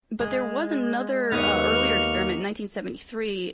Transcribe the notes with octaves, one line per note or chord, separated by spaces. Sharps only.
G#3
D#2 A#3 B3 D#4 D#5 C#6 F6